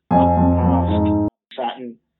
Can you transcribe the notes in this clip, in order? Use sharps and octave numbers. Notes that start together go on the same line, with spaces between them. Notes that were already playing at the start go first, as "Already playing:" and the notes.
F2 G#5
F2
F2
G#2